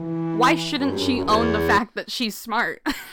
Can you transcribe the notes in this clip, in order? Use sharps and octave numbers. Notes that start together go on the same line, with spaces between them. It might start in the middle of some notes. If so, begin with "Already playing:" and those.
Already playing: E3
F#2
G2
F#2
F#2
E2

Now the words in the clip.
why shouldn't she own the fact that she's smart and